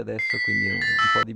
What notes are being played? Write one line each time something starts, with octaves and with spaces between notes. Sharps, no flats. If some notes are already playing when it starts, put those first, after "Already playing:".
C7
B6
A6
E6